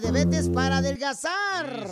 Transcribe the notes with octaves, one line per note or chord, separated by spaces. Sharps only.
F2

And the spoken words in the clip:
diabetes para adelgazar.